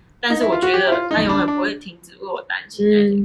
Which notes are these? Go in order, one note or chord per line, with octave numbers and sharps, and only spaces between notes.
D#4
E4
F4
F#4
G4
E4
F4
D#4
D4
D4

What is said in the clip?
但是我觉得他永远不会停止为我担心。